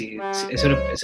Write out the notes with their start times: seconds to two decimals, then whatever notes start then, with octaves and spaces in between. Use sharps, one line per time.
0.19 G3
0.56 C#2 F#3 A3 C5 C#5 D#5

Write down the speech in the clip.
y es una, es,